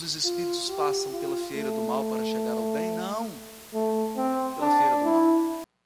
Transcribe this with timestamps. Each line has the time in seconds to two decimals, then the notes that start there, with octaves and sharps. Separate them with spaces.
0.24 F4
0.68 G4
1.12 F4
1.55 A3
3.74 A3
4.17 C4
4.61 D4
5.05 E4